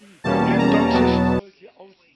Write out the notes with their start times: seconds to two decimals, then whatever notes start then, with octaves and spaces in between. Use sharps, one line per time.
0.24 E2 B2 G3 A#3 C#4 A5
0.59 A#5
0.94 E2 B2 F#3 B3 A5